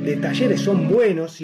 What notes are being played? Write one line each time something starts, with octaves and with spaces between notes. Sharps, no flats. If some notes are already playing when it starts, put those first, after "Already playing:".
Already playing: C#3 E3 G#3 C#4 D5
C#5
D3 G#3 B3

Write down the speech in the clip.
de talleres son buenos